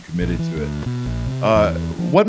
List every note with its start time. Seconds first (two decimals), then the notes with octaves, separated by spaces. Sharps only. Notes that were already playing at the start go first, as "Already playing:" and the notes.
0.21 A#1
0.39 E3
0.56 D2
0.86 B2
1.06 A#1
1.27 C3
1.55 E2
1.99 F3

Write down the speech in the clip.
committed to it. Uh, what